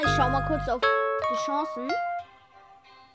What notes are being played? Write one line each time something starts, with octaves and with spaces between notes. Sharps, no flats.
G1 F5 D#6 G#6
A4 C#5 C#6 E6 G#6
D#5 C#6
F5